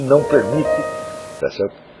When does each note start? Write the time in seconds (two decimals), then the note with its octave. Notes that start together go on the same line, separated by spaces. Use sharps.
0.18 A#4
0.29 D5
0.41 D5
0.52 C5
0.65 D#5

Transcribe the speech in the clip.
não permite tá